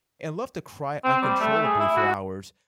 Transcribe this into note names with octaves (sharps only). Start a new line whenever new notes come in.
C4
G3
A3
G#4
E4
F#4